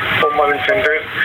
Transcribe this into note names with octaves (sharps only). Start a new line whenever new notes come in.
D6
F#5
D#5